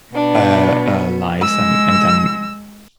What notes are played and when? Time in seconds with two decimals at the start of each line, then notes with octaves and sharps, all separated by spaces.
0.15 B2 B3 D4
1.42 G#3 E6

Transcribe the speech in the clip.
uh, uh, live and and then